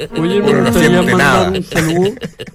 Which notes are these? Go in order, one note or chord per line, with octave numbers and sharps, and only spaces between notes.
A#3